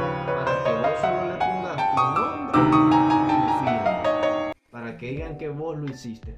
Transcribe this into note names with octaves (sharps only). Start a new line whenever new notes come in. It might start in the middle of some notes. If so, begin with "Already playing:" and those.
Already playing: D#2 C#3 F3 B4 C#5
B4 C#5
C5 D5
C#5 D#5
D#5 F5
E5 F#5
F#5 G#5
G5 A5
C#6 D#6
D6 E6
D2 C3 D#3 D6 E6
C#6 D#6
G#5 A#5
G#5 A#5
G5 A5
G#5 A#5
E5 F#5
D#5 F5
C#5 D#5
C#5 D#5